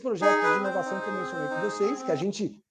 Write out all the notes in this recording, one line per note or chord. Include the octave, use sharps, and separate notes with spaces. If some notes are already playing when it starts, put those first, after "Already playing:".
D#4 G#4
G#4
B4
C4
C5
C4
D#4
G#4
C4
C4
D#4
G#4
C4
C4